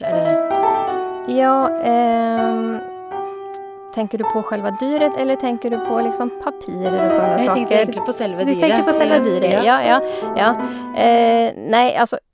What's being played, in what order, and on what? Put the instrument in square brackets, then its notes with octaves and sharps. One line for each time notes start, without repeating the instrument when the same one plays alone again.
[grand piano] E5
D#4 D#5
E4 E5
G4 G5
A4 A5
G4 G5
F#4 F#5
E4 E5
F#4 F#5
G4 G5
A4 A5
G4 G5
F#4 F#5
G4 G5
G4 G5
F#4 F#5
E4 E5
D#4 D#5
G4 G5
G4 G5
A4 A5
G4 G5
D#4 D#5
C4 C5
D#4 D#5
F#4
G4
A3 A4
A3 A4
A3 A4
B3 B4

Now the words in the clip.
Er det Ja eh, Tenker du på själva dyret, eller tenker du på liksom papirer og sånne saker? Jeg tenkte egentlig på selve dyret. Du tenkte på selve ja. dyret, ja. ja, ja. Eh, nei, altså